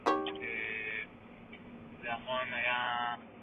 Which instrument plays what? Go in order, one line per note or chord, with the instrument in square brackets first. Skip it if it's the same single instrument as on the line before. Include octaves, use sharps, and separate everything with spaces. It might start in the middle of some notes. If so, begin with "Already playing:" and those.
[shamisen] D#4 G4 C#5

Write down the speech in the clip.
אה, זה המון היה